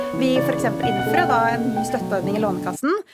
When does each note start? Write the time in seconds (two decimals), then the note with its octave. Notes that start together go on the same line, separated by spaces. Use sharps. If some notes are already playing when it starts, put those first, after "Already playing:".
Already playing: B3 C#5
0.13 E3
0.36 C#3 D5
0.60 C#3
0.83 B2 F#5
0.99 F#5
1.07 A3
1.15 G5
1.30 A3 G5
1.53 B2
1.76 A3 G5
2.00 F#3
2.23 D3
2.47 D3